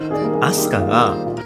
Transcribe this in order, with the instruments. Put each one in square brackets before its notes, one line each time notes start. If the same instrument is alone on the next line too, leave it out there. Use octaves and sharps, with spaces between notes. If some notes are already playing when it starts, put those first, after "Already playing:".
Already playing: [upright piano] D#3
G#4
G3 A#3
G#4
D#3 G4
F4
G3 A#3
A#2 F4